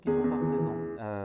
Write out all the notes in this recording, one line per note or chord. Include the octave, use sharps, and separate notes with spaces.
E2 G#4
E2
E3
E3